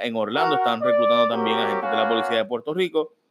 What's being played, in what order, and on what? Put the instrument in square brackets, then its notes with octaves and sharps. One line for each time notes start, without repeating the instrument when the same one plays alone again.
[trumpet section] F#4 A#4 F#5
D5
A#3 C4 F#4 G4 A#4 C#5
A#3 B3 C#4 F#4 C#5 F5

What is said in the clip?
En Orlando están reclutando también agentes de la policía de Puerto Rico,